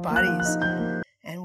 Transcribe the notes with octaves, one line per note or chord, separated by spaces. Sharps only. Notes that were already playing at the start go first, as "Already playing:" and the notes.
Already playing: F3
A#3
F#6
F3
F#6
D#4
F3 G6
A#3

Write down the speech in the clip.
bodies, and